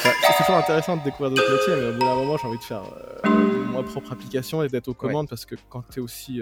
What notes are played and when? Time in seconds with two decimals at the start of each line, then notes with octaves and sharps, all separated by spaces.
0.05 B5 G#6 A6 C7 D7
0.23 D5 E5 F#5 G5 A#5 D#6
1.36 G#4 C5 D#6 G6 D#7 F#7
2.01 A#5
3.24 G3 A3 D4 G4 C6